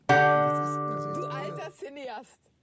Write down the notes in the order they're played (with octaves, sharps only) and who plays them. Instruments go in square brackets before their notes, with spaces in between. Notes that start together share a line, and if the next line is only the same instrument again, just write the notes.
[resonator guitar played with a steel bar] D3 G4 F#5